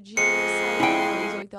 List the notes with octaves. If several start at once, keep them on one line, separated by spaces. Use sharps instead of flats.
F2 F3 G#3 C#7
E4 G5